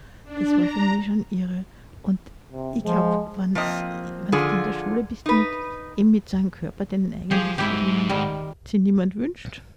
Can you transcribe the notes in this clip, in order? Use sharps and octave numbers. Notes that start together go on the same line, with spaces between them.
D4
A#5
C3
F3 G#3
F3 A#3 C4 D#5
D3 F3 F4 G#4
D#4 B4
F3 G4 G#4
D2 G#2 E4 G4
D#3 G3